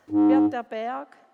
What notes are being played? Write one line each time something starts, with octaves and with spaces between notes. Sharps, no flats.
G#2